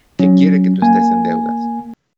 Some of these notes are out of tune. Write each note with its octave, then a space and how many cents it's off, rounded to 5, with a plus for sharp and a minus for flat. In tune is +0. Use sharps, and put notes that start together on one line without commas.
F#3 +0 C#4 +0
A#3 +0 G#5 +0